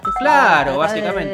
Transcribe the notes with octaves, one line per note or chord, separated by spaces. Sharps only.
E6
F#5
A#5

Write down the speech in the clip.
Que Claro, básicamente.